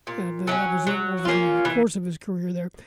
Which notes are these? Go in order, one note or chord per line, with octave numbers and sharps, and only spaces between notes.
A#2
F#3 A3 C#4
F#3
A#3 C#4 F4
E3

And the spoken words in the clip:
And uh, that was over the course of his career there.